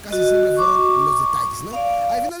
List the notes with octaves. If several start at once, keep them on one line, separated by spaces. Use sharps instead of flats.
F#4 D#5
C#6 D6
D5 F5